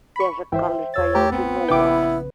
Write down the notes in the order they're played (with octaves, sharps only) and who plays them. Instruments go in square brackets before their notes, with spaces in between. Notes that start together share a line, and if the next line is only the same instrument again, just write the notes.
[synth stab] B5 C#6
[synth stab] G#1 E3 [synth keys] C5 E5 G5
[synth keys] E2 E6 A6 [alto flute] C#5
[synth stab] A3 A#4 [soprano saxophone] G4
[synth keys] A1 [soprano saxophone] B3 [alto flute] C4
[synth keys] A#1 C#3 B4 [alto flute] E4 [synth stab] G5 D6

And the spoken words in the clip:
tiensä kallistaa johonkin muualle.